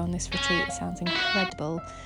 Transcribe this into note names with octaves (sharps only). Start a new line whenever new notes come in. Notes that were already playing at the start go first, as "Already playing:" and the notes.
C#4
E4
F#4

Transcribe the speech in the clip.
on this retreat. It sounds incredible,